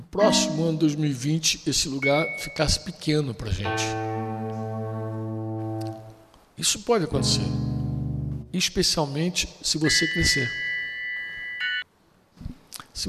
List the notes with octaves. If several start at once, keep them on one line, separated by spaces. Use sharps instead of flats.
G3 B3 D#4 D#5 E5 A#5
C#7
A2 A3
D2 B2 G#3
G#6 A6 B6 C7 F#7
F#6 A6 A#6 C#7 F7 F#7